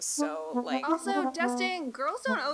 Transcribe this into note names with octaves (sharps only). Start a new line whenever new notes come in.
D4
B3
C4
E4
B3
D4
C4
B3
A3